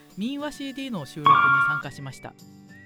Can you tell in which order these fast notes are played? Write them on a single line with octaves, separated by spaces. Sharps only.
C#6 D6 F6